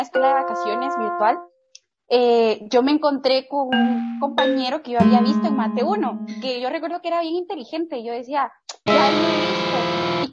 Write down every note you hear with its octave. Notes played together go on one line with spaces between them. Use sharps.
F4 C5
A#3
C5
G#3 A3
F3 G#3 E4 E5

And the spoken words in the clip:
escuela de vacaciones virtual, eh, yo me encontré con un compañero que yo había visto en Mate 1, que yo recuerdo que era bien inteligente. Yo decía, yo ahí lo he visto. Y